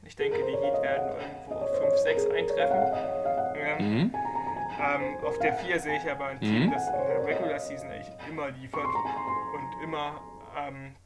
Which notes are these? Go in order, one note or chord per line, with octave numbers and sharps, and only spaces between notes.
G#4
A#4
C5
C#5
F5
D#5
F5
F#5
D#5
C#5
C5
C#5
A#4
G#4
A#4
C#5
F5
F#5
F5
F#5
D#5
C#5
F5
F#5
G#5
A#5
A#5
A#5
G#5
G#5
C5
A#4
F5
F#5
G#5
G#5
F#5
F#5
C#5
C5
A#4
C#5
D#5
F5
C#6
C6
A#5
G#5
C6
C6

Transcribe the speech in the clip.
Ich denke, die Heat werden irgendwo auf 5, 6 eintreffen. Ähm, mhm. Ähm, auf der 4 sehe ich aber ein Team, mhm. das in der Regular Season eigentlich immer liefert und immer